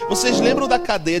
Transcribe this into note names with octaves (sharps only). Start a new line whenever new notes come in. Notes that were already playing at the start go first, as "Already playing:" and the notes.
Already playing: G#4 A#4
F#4
F#2 D#3 G#3 C#4 F4
F4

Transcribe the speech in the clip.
Vocês lembram da cadeia?